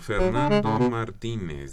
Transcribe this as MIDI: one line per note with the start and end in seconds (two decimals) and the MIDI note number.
0.18 0.29 54
0.35 0.46 62
0.49 0.59 56
0.64 0.76 45
0.78 0.87 47